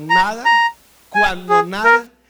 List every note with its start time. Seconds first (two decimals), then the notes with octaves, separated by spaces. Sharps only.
0.10 A#5
0.45 A#5
1.15 G#5
1.49 G#4
1.85 A#4